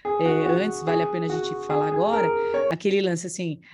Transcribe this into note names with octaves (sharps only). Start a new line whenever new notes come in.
G#4
F#4
F#4
G#4
F#4
G#4
G#4
A#4
C#5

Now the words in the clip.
é, antes, vale a pena a gente falar agora, aquele lance assim,